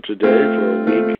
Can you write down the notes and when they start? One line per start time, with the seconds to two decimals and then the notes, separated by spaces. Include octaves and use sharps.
0.23 A3 C4 F4
0.86 A3 C4 F4